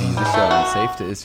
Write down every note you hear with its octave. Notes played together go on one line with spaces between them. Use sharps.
G3
G#3
A3
A#3
F#4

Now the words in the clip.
wie sicher und safe der ist.